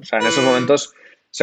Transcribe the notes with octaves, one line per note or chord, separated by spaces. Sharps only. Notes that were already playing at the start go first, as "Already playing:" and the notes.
E3 B4